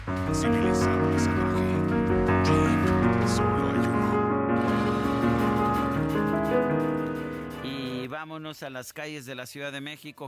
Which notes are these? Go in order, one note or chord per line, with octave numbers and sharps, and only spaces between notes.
F#2
D#3
A#3
F#3
F#2
D#3
A#3
F#3
F#2
D#3
A#3
F#3
F#2
D#3
A#3
F#3
A#2
G#3
G#4
C#4
A#2
G#3
G#4
C#4
A#2
G#3
G#4
C#4
A#2
G#3
G#4
C#4
D#3
G#3
E4
B3
D#3